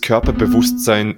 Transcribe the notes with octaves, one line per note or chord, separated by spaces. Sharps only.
C4
B3